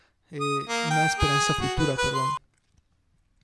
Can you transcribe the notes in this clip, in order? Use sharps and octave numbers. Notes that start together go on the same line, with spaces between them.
D#6
A#3
G5
G#4
F#4
B4
B4
C6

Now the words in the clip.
eh, una esperanza futura, perdón.